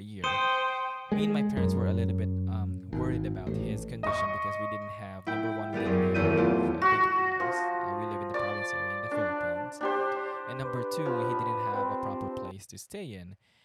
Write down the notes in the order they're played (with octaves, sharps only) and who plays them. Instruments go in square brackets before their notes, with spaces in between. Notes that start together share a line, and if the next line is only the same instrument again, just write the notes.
[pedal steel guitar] C5 [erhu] G5 [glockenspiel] D#6 C#7 D#7
[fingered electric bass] G#3
F#2
G#1
A1
[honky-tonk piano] D#5 C#6
[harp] E4 G5
G3 B3 G4 G#4
F#2 C4 C#4
D#1 E2 E4 G6 D#7
A3 B3 C4 F4 G4
[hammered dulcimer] F#4
F3
D5
D4
[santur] D4 G4 C5
[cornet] B4
[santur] F3
[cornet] C4